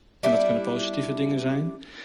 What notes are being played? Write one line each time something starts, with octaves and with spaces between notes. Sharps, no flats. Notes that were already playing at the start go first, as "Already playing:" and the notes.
G3 D4 E4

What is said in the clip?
En dat kunnen positieve dingen zijn.